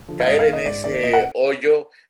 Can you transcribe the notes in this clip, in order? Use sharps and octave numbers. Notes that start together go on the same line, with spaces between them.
D3 F3
F5
G#2 D#5
F5
D#3 A#3
D#5
G#2 D5
D#3 A#3 D5
A#2 D#5
F#5